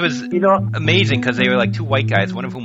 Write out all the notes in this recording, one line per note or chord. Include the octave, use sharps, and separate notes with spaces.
B3
G3
A2
A2
B3
G3
A2
A2
F#3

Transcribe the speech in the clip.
was You know, amazing because they were like two white guys, one of whom